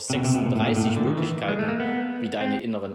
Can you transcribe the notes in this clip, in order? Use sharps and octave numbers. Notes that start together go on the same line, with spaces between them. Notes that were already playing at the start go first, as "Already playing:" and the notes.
C3
B2
C3
B2
A#2
A2
A#2
A2
A#2
D3
D#3
E3
G#3
A3
A#3
B3
C4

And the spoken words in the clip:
36 Möglichkeiten, wie deine inneren